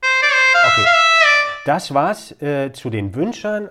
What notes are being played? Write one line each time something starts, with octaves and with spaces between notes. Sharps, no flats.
C5
D5
C5
F5
E5
F5
E5
D5